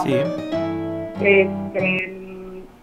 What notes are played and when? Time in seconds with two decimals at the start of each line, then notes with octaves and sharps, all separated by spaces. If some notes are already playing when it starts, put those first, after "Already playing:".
Already playing: E2 F3 D#4
0.11 C#5
0.25 D5
0.38 D#5
0.52 G2 E3 A3 E4 E5
1.15 G2 E3 G3
1.79 D3 F#3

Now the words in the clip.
Sí. Este,